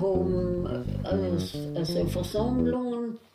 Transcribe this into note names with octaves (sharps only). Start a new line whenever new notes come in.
F2
A1
F1
B2
G1
F#2
D3
F3
G1
C#2
E2